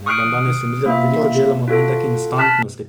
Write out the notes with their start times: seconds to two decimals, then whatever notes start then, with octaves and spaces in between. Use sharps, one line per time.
0.06 C#6 D#6 F6 F#6 C7 D7
0.86 A#3 F4 E5
1.68 F4 F#4 A4 F#6
2.38 A5 F6 F#6 B6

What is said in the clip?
Ne? Dan danes se mi zdi, da veliko Točno. delamo na eni taki instantnosti.